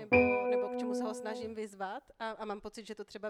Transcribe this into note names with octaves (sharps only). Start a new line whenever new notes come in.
B3 D7 D#7